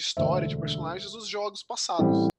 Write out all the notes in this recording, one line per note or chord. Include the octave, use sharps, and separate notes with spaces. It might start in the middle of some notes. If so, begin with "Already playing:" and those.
E1 D2 D3 C5 E5
A1 A2 G3 C4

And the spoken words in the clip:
história, de personagens dos jogos passados,